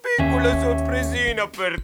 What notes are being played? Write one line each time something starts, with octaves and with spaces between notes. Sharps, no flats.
D#2 C#4 E5